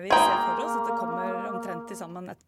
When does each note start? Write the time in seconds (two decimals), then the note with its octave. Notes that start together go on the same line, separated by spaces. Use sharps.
0.10 A#3 G#4 G5 A#5 C6